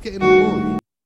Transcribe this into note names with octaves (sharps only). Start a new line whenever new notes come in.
G2 D#3 A3 F#4